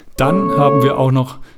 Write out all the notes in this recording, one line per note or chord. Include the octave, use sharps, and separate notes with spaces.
B2 A3 C#4 A4 C#5